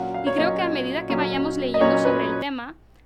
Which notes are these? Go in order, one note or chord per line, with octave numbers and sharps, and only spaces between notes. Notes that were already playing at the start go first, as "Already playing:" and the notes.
Already playing: A#2 F#3 C#4 F5 F#5
F5
C#5
A#2 F#3 C#4 D#5
A#2 F#3 C#4
D#5
A#2 F#3 C#4 C#5
B4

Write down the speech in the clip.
y creo que a medida que vayamos leyendo sobre el tema,